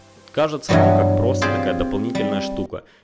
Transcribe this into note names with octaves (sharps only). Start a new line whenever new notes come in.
G2 B2 E3 F#3 G3
C4 F4 G4 G#4 C5 D5
G3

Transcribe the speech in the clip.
кажется вам как просто такая дополнительная штука.